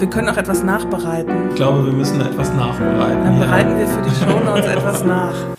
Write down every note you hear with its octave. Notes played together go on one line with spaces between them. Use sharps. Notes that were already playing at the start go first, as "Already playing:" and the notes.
Already playing: B1 A#2 F3
B1
A#2 F3
A#2
G3 B3 D4 F#4
A#2
G3 B3 D4 F#4
B1
A2 F#3 B3 E4
B1
A2 F#3 B3 E4
C3
F3 A#3 C#4
C3
F3 A#3 C#4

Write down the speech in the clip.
Wir können auch etwas nachbereiten. Ich glaube, wir müssen etwas nachbereiten. Dann bereiten wir für die Shownotes etwas nach.